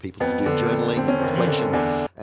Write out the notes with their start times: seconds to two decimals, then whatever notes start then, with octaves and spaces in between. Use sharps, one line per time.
0.20 F2 B3
0.46 D3
0.71 F2
0.97 D3 C4
1.08 C#4
1.19 F#1 C4
1.47 D3
1.73 E2 D3 D4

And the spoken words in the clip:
people to do journaling and mm. reflection mm.